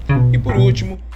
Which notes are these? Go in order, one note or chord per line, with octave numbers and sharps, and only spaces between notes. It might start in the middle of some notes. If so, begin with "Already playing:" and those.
C#3
B2
A2
A2
B2
A2